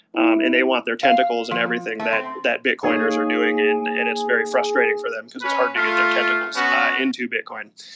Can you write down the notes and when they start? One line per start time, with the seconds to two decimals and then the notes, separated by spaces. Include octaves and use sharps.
0.16 E4
1.03 F5
1.51 F3
2.00 A3
2.12 C4
2.83 A#3 D#4 G#4 C#5
5.42 C#4 B4
5.75 A3 F4
6.55 B3 C#4 F#4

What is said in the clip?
um, and they want their tentacles and everything that that Bitcoiners are doing, and and it's very frustrating for them because it's hard to get their tentacles uh, into Bitcoin.